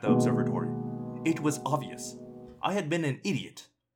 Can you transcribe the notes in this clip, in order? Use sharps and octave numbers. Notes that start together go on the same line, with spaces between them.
B2 D#3 G#3 A#3 B3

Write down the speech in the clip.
the observatory. It was obvious. I had been an idiot.